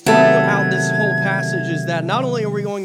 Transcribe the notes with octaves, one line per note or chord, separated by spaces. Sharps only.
C3 D#3 F#3 A3 B3 A4 G#6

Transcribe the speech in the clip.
throughout this whole passage is that not only are we going